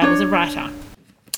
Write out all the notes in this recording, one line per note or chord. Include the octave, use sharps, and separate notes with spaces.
D4 C#5